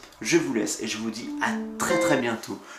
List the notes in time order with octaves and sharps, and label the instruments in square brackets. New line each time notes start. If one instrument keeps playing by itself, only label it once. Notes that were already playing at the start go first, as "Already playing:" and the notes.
[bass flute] D4
A3
[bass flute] E4 [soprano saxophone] C5